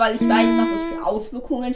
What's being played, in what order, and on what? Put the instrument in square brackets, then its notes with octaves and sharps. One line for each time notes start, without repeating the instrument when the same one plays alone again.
[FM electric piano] A#3 [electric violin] E4